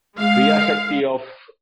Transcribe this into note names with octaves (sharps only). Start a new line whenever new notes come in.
G#3 F5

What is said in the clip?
kriya shakti of